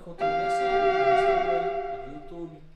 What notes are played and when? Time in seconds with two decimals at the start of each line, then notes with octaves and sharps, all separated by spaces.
0.18 G4 F5